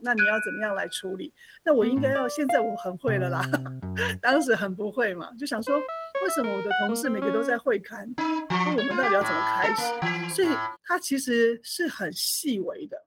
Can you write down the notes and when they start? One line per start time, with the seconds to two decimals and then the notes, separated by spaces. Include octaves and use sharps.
0.18 F#6 G#6 D7 D#7
1.82 B3
1.97 A2
2.15 D5
2.49 F5
3.08 C3
3.82 F#2
4.32 F5
5.67 C5
5.89 E5
6.15 C#5
6.28 E5
6.44 A#4
6.71 F#5
6.89 A#3
7.04 C4
7.22 C#4
8.18 D#4
8.50 F3
8.78 C#5
8.91 F4
9.03 G4
9.21 A2
9.63 A4
9.78 A#3
10.02 E3
10.43 A2